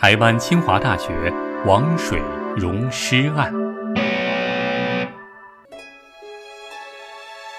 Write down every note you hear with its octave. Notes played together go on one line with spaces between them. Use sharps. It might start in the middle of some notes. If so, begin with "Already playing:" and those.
D4 E4 F#4 C5
B3 C#5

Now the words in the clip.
台湾清华大学王水溶尸案。